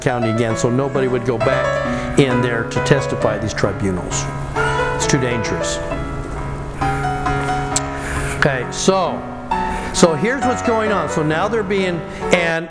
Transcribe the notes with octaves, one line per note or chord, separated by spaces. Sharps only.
F#5
E5
D5
E3 C#5
G3
C#2 E5
D5
C#5
D5
B2
C#3 B4
C#2 B4
B4
C#5
D2 D5
C#3
C#2
C#2 A4
B4
E3 A4
B4
E3
D5
C#3 E5
C#2
C#3 G5
F#5
C#3 F#5
F#5
C#2
C#3
F#3
B2
F#3 A5
F#3
F#2 F#5
E5
F#3 D5
B4
D2
G3
F#3 A4
C#5